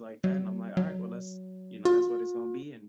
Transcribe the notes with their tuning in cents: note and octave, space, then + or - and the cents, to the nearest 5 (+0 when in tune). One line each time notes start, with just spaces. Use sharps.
F#3 +40
F#3 +10
F4 +40